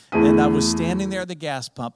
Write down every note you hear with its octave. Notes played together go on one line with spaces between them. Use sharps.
E2 A3 G#4 D#7